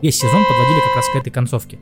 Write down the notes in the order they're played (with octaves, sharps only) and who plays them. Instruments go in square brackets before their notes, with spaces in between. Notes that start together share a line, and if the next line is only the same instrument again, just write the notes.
[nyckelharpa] C5 B5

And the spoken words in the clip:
Весь сезон подводили как раз к этой концовке.